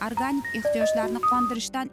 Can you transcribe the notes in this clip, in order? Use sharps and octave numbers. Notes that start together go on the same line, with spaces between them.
A#5
A#6
D5
D#5
F#4
D#6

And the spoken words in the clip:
organik ehtiyojlarni qondirishdan